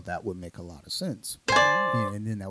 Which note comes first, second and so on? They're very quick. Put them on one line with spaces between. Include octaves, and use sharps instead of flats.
C5 G#5 D5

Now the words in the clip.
that would make a lot of sense. But, Right. you know, and then that